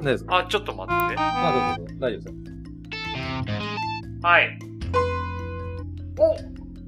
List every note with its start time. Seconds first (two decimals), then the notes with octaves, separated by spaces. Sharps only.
0.89 F4
1.17 D#4 G5
1.35 B3
2.93 A4
3.15 C3
3.48 G#2
3.60 G#3
3.77 A5
4.94 B4 C6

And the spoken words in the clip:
大丈夫あ、ちょっと待ってね。あ、どうぞどうぞ。大丈夫ですよ。はい。お